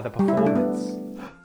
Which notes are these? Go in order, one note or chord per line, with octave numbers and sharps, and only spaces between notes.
G3
E4
A3
D4
B3